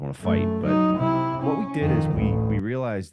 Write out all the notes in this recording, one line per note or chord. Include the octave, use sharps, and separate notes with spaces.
F#2 A3
F#3 D#4
C3 E4
C#4
F2 D#3
A1 D2